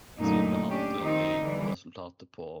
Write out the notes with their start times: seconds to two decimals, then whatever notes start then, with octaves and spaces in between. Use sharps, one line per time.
0.19 F#2 A#2 D3 A3 A#3 D#4
0.69 C#4 D4 G4
1.00 D#3 F3 C4 D#4
1.40 D3 E3 G3